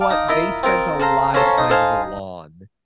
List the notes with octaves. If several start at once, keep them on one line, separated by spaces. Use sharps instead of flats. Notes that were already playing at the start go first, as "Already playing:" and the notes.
Already playing: D5 F5 A5
D#4
E4 F4 A#4 D#5
C4 F4 A#4 D#5
A4 C5 F5 A#5
C#4 A4 C5 F5 A#5
C#4
D#4
A4 C5 F5 G#5